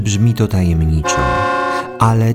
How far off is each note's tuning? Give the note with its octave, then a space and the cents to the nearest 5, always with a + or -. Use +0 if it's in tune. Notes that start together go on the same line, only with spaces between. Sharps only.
C#4 +15 F4 +40 C5 +0